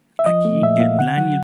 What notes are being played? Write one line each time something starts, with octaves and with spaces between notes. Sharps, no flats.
E5
F3 D#5
A3
A#2 E5
A#2 F5
D3 F#5
F#3 F#5